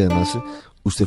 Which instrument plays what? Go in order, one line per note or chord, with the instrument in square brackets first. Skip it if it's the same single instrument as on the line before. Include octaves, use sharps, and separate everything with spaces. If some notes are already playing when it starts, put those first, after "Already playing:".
[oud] D4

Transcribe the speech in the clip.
además usted